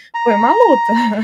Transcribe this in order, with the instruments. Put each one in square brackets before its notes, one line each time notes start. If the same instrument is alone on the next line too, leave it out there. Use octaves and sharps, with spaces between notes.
[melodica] A#5